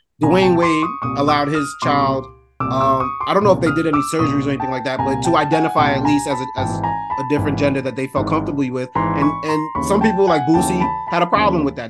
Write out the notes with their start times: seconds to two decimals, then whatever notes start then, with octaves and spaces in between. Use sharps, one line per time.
0.23 C2 A#2 G#5 A#5
0.42 G5 A5
0.62 C6 D6
0.82 C#6 D#6
1.02 C2 A#2 C#6 D#6
1.28 D6 E6
1.55 D#6 F6
1.82 C2 A#2 C6 D6
2.60 C2 A#2 D6 E6
2.80 D6 E6
3.00 C#6 D#6
3.20 C6 D6
3.41 C2 A#2
3.66 D#6 F6
3.93 D6 E6
4.19 C2 A#2 C#6 D#6
4.60 G5 A5
4.99 C2 A#2 G#5 A#5
5.25 G5 A5
5.41 A5
5.52 F#5 G#5
5.78 C2 A#2 G5 A5
6.05 G#5 A#5
6.31 A5 B5
6.57 G#1 G#2 E3 G5 A5
6.84 G#5 A#5
7.10 A5 B5
7.37 G#1 G#2 E3
8.16 G#1 G#2 E3
8.95 G#1 G#2 E3 A#5 C6
9.22 B5 C#6
9.49 A#5 C6
9.75 D#2 C#3 E3 B5 C#6
10.01 G5 A5
10.27 F#5 G#5
10.54 D#2 C#3 E3 G5 A5
10.80 A5 B5
11.07 A5 B5
11.34 D#2 C#3 E3